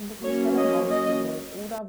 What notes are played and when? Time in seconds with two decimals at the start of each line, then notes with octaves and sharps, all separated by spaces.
0.22 F#3 A#3 C#4 C#5
0.56 D#5
0.90 D#5